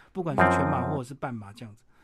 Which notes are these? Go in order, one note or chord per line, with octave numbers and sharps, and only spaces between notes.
F#2 F3 C4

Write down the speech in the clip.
不管是全马或者是半马这样子，